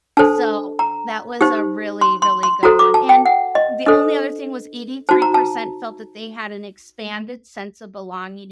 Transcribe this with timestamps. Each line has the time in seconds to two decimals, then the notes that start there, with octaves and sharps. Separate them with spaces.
0.17 D4 A4 C5 A5
0.79 A#5
1.41 D#4 G4 C5
2.01 C6
2.22 C6
2.43 C6
2.63 F#4 A4 C5 A#5
2.79 D6
2.94 A5
3.09 G5
3.26 F#5
3.55 D#5
3.86 D4 A4 C5 D#5
5.09 D#4 F#4 C5 A5
5.22 A#5
5.34 A5